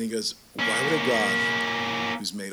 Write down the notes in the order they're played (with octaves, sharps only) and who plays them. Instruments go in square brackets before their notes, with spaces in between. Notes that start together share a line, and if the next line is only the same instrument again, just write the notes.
[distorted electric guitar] A#3 C#4